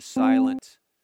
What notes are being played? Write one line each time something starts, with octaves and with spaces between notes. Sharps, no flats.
C4